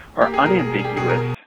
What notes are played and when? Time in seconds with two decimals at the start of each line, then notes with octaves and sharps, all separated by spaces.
0.21 A#3 G4
0.34 G#4
0.46 B2 A#4
0.59 G#4
0.72 G3
0.79 G#4
0.84 G4
0.97 B2 G#4
1.10 A#4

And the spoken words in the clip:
are unambiguous